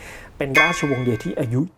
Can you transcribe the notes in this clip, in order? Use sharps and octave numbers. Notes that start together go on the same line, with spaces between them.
C#6 G6 A6 C7 C#7 D#7